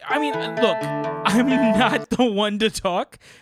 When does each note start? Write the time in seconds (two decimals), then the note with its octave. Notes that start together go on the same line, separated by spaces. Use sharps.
0.10 A4
0.34 E3
0.57 A3
0.81 D3
1.04 E2
1.28 E2
1.50 A3
1.74 D3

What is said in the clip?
I mean, look, I'm not the one to talk.